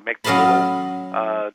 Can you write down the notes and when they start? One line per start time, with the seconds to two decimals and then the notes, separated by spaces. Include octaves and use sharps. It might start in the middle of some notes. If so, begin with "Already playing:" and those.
0.24 F#3 C#4 D#5 F5 A5 B5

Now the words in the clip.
make the little uh,